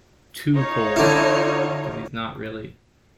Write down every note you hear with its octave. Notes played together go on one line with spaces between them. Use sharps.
D#4 F4 C#5
D3 E4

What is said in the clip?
Too Cold because he's not really